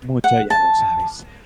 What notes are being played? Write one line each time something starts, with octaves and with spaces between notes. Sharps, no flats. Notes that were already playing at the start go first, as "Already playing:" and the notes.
F#5
A5